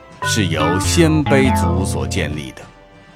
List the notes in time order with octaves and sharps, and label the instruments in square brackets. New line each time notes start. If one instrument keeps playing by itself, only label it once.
[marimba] G2 D3 F#6
[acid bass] D4 [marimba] D#6
[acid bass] F2
[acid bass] A2 [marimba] G#3
[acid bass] F2 [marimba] E5 A5
[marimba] B2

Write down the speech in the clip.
是由鲜卑族所建立的。